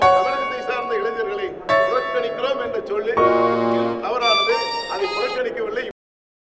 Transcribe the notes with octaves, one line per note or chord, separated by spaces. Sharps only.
C#5 F#5
C#5 E5 A6
A#2 F#4 A#4 D#5 C#6
D6
A#5
G#4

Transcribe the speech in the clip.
தமிழகத்தை சார்ந்த இளைஞர்களை புறக்கணிக்கிறோம் என்ற சொல்லு முற்றிலும் தவறானது. அதை புறக்கணிக்கவில்லை.